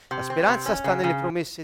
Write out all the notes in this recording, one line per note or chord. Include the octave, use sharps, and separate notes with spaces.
C3
C4
C3
C#4
C#3
C#3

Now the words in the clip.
La speranza sta nelle promesse